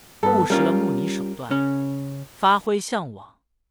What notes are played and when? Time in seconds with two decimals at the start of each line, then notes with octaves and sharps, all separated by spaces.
0.23 G2 B3 A4
0.50 G3 C#4 F4 A#4
1.51 C#3 C#4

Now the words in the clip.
悟实了木尼手段，发挥向往，